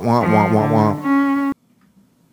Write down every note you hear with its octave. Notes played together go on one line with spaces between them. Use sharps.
F3
D3
C#4